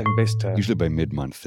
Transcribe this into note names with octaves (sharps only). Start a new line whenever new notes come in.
A2